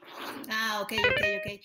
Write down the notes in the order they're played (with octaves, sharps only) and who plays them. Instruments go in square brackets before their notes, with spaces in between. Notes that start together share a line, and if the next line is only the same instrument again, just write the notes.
[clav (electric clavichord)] A#5
B4
C5
D5
D#5